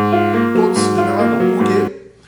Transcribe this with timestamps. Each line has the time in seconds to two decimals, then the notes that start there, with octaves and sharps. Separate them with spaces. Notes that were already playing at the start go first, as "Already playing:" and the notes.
Already playing: G#2
0.12 F4
0.33 A#3
0.55 F#3
0.76 G#2
0.98 F4
1.19 A#3
1.40 F#3
1.60 G#2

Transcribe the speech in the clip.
Todo cigano é ladrão. Por quê?